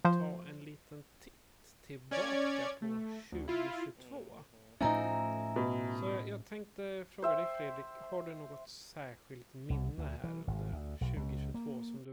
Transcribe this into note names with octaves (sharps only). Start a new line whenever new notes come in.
F3 C5
C#4 C#5 D5 G#6
A3
D2
E4 F4
A2 F3 A3 C#4 D#4 E5 G#5 A#5
B2
C5 E5 G5
C2
D2
E3
G#1
D2
B1
C#2
A#3